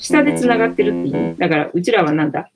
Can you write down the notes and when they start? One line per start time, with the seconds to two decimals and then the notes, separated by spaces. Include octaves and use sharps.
0.10 F2
0.26 E2
0.44 F2
0.78 F2
1.13 E2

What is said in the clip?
下で繋がってるって意味？だから、うちらはなんだ？